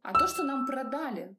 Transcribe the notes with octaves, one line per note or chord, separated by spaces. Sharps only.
E6